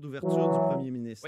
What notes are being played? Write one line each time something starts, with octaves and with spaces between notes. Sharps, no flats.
E3 F#3